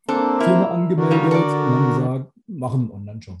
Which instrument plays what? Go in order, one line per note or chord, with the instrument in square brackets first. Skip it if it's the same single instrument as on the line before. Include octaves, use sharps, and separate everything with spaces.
[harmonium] A#3 [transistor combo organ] C4 [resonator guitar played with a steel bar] D4 A4
[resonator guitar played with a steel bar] E4 A#4
[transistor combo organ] D3 [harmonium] F#4 A#4
[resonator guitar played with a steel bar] C#3 G3 F4
A4 D5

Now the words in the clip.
Firma angemeldet und haben gesagt, machen einen Online-Shop.